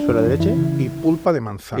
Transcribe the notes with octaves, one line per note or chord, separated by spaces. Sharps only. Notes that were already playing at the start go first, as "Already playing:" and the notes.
Already playing: D4
F#2
E3
E3 E4
C#3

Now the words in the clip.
Suero de leche. Y pulpa de manzana.